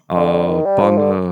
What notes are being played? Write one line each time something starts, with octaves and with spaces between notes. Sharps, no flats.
D3
D3
D#3
G3
F3
D3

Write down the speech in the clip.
A pan,